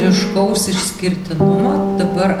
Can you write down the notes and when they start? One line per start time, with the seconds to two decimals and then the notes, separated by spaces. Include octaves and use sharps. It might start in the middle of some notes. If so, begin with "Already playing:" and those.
Already playing: G#3 A#3
1.40 G3